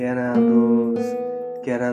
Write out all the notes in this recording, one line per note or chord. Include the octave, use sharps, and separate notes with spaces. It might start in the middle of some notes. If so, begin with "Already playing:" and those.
A#3
B3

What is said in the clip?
era dos. que era